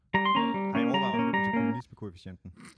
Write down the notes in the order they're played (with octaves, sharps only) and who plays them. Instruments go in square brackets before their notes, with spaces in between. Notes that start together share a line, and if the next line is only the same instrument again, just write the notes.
[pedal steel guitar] G3 A#5
C6
A#3 C#4 A#5
G3
A#3 C#4
G3 A#5
A#3
C#4
G3 A#5
A#3 C#4